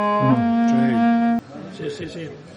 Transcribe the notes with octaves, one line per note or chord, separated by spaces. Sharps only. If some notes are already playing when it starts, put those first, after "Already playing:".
Already playing: G#3
A#3
A#3